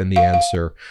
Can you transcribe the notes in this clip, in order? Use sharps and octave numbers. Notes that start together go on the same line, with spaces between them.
F5
F5